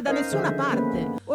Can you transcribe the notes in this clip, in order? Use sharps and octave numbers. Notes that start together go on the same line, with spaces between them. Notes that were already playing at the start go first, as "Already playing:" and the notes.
C#4 D#4 A#4 C5 D#5 F5
D3 D#3 F3 G#4 C5 E5
A#3 B3 C#4 B4